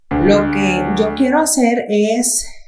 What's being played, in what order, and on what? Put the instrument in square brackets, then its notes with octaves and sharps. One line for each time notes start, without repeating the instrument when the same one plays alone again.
[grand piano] D2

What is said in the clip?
Lo que yo quiero hacer es,